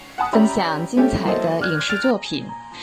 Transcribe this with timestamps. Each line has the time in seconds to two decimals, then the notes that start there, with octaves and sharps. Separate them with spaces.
0.18 F#5 G#5 A5 B5 D#6
0.33 C#4 G4 D5 E5 A#5 B5
0.97 A3 C4 C#4 G4
1.25 F#3 A#3 E4 A4 C5 D#5
1.60 D5 F6 F#6 G#6
1.90 F6 A6 D7 F7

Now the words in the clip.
分享精彩的影视作品。